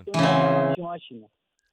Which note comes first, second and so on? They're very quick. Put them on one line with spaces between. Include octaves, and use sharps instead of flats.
E3 C#3 C4